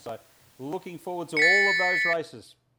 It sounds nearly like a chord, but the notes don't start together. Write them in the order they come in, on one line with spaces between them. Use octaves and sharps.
C#7 B6 A6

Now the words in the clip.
So, looking forward to all of those races.